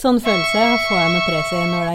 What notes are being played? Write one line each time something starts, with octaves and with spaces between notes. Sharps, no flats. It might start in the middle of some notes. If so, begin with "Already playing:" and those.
E5 C#6